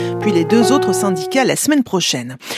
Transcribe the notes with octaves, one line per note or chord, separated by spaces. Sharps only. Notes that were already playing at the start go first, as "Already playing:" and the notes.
Already playing: A#2 F3 F4
G#4
G#4
F#4